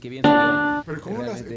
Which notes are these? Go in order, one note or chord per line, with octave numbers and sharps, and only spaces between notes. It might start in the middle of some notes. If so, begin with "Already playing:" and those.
D4